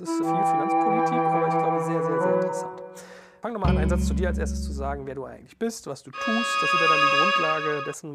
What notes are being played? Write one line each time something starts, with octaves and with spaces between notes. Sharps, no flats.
E4
E3 G5
B4
F#3
C#2 F#3
C#5 D#6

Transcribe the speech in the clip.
ist viel Finanzpolitik, aber ich glaube sehr, sehr, sehr interessant. Fang doch mal an, einen Satz zu dir als erstes zu sagen, wer du eigentlich bist, was du tust. Das wird ja dann die Grundlage dessen,